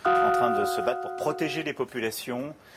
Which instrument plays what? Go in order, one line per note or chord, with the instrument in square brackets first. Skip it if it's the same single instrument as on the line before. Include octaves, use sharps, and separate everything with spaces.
[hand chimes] F#4 F5 F#5 D#6 F6 F#6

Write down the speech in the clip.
en train de se battre pour protéger les populations,